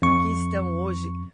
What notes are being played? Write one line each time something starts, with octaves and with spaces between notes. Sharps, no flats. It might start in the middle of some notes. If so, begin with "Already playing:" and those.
F2 C#6